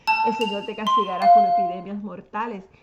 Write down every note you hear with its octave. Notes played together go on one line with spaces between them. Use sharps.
A5
F7
C6
F5